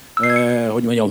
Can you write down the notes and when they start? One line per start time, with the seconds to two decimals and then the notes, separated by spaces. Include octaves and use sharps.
0.17 E6
0.23 C7
0.30 G#6
0.36 C#7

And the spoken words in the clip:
Eh, hogy mondjam,